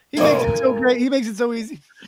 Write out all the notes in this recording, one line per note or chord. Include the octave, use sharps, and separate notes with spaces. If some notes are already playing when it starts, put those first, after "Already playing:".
G2 A#2 D3 A#4 G#5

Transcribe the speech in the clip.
He makes Oh. it so great. He makes it so easy.